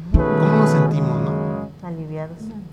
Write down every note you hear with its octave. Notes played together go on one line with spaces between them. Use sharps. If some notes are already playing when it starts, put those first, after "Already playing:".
B2 D#3 A3 C#4 G#4 B4
F#2 C#3 G#3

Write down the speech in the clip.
¿Cómo nos sentimos, no? Aliviados.